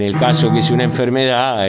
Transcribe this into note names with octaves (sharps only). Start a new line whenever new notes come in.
D#3 E3